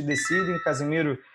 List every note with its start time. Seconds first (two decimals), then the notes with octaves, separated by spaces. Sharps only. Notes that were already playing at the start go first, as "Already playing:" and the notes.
0.11 B6
0.18 A6
0.25 E6
0.32 A#6
0.39 E6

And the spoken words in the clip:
decidem, Casemiro